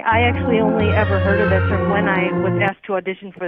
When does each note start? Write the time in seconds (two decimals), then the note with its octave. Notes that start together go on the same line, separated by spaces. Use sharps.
0.12 F#2 D#4
0.23 C#4
0.35 F3 C#4
0.46 C4
0.57 F3 C4
0.69 C#4
0.80 F#2 A#4
0.91 D#5
1.02 F#2 C#5
1.25 F3 C5
1.37 A4
1.47 F#2 A#4
1.70 F3 F#4
1.93 F3 C#4
2.04 D#4
2.16 F3 F4
2.27 F4
2.38 A#2